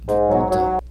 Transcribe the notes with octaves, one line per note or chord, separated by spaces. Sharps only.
G#2
F#3
F#3